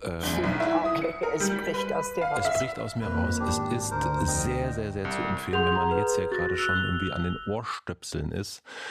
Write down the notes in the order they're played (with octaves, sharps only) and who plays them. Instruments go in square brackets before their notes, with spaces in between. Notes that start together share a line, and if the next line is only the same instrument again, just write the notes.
[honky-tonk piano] A#1
B1
E4
D#6
C#7
A#4
G3
B6
B4
F5
E5
[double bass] F2 A#3 [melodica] B4
[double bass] G#1 [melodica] D4 G4
[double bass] D2 [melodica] A#4 C5
[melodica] D#5 G5
[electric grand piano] C2
[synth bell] G#4 C6 [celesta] F#5 G6 F7
[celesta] A#5
B4
[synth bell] F#4 [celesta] A6 A#6
[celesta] E6 F#6 [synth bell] F7 G7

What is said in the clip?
Ähm, okay, es bricht aus dir raus. Es bricht aus mir raus. Es ist sehr, sehr, sehr zu empfehlen, wenn man jetzt ja gerade schon irgendwie an den Ohrstöpseln ist,